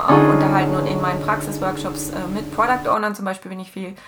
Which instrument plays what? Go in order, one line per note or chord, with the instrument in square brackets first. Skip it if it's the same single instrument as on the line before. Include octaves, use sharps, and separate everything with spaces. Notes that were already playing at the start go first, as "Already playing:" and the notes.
[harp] D3 C#4 D#4 F4 G#4